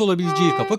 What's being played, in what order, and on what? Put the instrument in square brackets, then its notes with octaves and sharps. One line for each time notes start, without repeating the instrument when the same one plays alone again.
[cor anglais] G4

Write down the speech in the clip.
olabileceği kafa